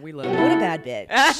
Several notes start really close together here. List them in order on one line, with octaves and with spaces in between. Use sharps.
F#4 G4 A4 E4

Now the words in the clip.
We love you. What a bad bitch.